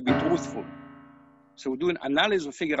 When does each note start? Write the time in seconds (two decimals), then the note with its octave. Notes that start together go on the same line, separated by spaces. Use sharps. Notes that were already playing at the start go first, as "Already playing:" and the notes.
0.07 E2 G2 C#3 D4 F#5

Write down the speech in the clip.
be truthful. So we do an analysis and figure